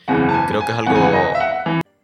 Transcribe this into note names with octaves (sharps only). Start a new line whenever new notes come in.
F#1 E2 C#3 E3 F#5
A5
G#5
G#5
F#1 E2 C#3 E3 F#5
G#5
F#5
D#5
E5
F#5
E3